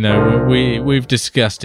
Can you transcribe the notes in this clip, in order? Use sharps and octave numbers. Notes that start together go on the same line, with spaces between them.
C2 D3 F3 D#5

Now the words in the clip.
know, we we've discussed